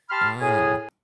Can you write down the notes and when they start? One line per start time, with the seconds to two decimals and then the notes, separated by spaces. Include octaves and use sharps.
0.09 G4 A5 B5 C6 F6
0.41 A2 G#4 G#5